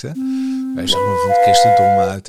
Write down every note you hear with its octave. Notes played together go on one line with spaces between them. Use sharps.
C4
B4 B5
F5